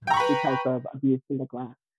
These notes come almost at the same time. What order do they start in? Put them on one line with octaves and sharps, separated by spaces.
G5 A#5 C#6 B5 B4